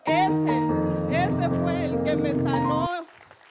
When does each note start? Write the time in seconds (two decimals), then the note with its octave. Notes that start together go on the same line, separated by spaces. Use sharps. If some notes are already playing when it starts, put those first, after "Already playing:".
0.07 D#3 A#5
0.28 D#3
0.49 A#3 A#5
0.69 F2
0.89 D#3
1.10 C3
1.30 C3
1.51 F2
1.72 F2
1.92 A#3
2.12 D#3
2.33 C3
2.53 A#3 A#5
2.64 C6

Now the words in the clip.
Ese, ese fue el que me sanó,